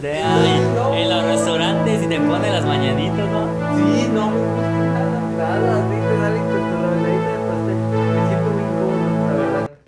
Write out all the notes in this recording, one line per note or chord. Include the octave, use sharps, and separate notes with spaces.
A2 E3 F#4
E4
E4
A2 E3 D4
F#4
E4
D4
A2 E3
E4
F#4
A2 E3 B4
B4
A4
A2 E3 A4
A4
G4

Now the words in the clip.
De, ay, no, en los restaurantes y te sí. ponen las mañanitas, ¿no? Sí, no me gusta nada, nada. Así te salen con tu rebanadita de pastel. Me siento muy incómodo, la verdad.